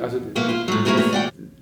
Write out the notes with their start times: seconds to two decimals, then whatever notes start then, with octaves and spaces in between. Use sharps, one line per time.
0.35 F2 B2 A#3 B3 E4
0.49 F4
0.68 A2 F#3
0.85 F3 A#3 E4 F#4 G#4 A#4
0.97 A3 B3 F#4 C#5
1.13 D5 F#5 G5